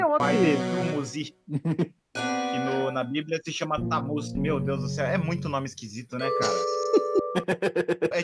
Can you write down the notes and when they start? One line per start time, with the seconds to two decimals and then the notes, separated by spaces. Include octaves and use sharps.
0.19 B2 F#3
2.15 B3 C4 D4 G4 F#6 D#7
3.78 A#2 F3
4.35 F#1 C#3
6.19 G#4 A4 B4 D5 D6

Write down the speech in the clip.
é o outro pai que- de Tumuzi. Que no, na Bíblia se chama Tamuz. Meu Deus do céu, é muito nome esquisito, né, cara? é